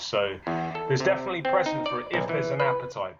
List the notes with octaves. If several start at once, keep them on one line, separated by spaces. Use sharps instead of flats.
E2
A4
C3
C4
D#4
D5
B1
E3
B4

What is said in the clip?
So there's definitely precedent for it if there's an appetite.